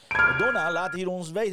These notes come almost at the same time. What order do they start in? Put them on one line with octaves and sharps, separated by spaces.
D7 G#6 F6